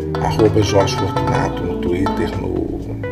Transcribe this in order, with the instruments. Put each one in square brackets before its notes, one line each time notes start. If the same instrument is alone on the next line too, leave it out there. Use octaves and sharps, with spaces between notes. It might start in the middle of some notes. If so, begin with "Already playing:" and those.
Already playing: [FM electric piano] D#3
[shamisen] B3
C#4
[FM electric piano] C#3 [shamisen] D#4
[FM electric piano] B2 [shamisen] A4
[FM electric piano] C#3 [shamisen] A4
[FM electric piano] E3 [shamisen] A4
[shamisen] A4
[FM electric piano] C#3 [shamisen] B4
[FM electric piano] B3
A3
A3
[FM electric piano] G#3 [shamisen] A4